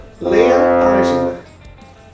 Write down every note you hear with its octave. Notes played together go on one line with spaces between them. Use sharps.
F2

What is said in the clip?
Leia a legenda.